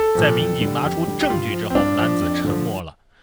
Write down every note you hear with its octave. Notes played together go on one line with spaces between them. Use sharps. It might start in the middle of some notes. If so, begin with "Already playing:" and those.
Already playing: A4
A#2 F3
F2
D3 G3
F2 G4
D3 G3
G4
G2 F4
F3
C4
G2 D4
F3
F2
D3 F3